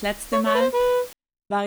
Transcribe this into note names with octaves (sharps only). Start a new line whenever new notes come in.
C#5
C#5
B4
C5
B4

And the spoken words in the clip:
letzte Mal war